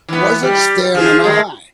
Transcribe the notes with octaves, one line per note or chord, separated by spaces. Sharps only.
E3 B3
G3
F3 G#4
D#3 G#3